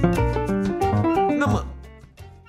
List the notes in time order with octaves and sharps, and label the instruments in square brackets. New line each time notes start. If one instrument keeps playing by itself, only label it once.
[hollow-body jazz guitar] F3
A#4
A4
G3
F4
G4
G#2
E4
G4
D4
G#2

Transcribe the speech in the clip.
那么，